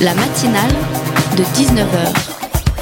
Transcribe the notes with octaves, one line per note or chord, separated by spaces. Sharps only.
C3 D#3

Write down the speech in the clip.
La matinale de 19h